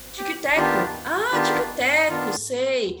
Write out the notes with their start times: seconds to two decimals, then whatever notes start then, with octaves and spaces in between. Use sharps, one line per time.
0.18 G4
0.56 D#3 B3 D4 F4 G4
1.32 D#3 B3 D4 F4 G4
2.09 D#3 B3 D4 F4